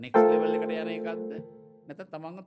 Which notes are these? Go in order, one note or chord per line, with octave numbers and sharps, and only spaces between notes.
A3 F4 A4 A#4 C5 G5